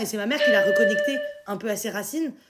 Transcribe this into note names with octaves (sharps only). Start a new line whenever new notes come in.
D5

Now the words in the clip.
Et c'est ma mère qui l'a reconnecté un peu à ses racines.